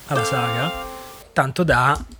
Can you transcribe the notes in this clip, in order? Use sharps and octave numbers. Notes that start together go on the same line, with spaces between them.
C4 A4 F5 D6 G6